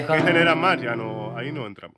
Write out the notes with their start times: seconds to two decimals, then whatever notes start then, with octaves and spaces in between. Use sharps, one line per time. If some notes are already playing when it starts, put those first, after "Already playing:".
0.19 C3 F3 D4 E4